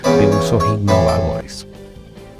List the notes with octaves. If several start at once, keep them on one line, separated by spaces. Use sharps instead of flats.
E2 C#3 E3 B4
C#5
C#5
A2 E3 B4
A4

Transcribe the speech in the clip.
de usos innovadores.